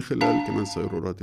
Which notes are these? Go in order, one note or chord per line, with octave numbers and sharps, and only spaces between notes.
D4 F5 A5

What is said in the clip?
خلال كمان سيرورات